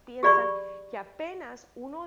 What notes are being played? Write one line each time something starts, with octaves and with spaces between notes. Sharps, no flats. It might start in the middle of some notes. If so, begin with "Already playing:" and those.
G4 G#4 D5 B5 C#6